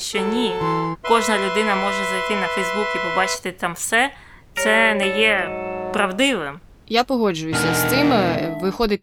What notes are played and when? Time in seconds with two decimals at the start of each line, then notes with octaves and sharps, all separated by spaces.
0.15 F#3 A4
0.61 E3 C6
1.04 B4 E5 C6
4.57 G3 A#4 C#5
5.01 G#2 A4
5.39 F#3 D#5
7.53 E2 B2 D3 D#3 G#3 F6
8.32 E5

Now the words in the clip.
що ні, кожна людина може зайти на Фейсбук і побачити там все, це не є правдивим. Я погоджуюся з цим. Е, виходить